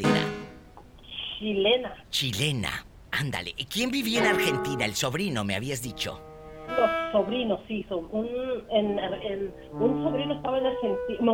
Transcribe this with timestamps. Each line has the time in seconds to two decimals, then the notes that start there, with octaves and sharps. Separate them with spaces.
0.04 D#3 G#3 B3
4.15 G#3 A3 F#4
5.78 D#3
6.67 E4
7.15 G3
8.81 F2 B2 D3
9.23 C2
9.71 D3
10.58 B4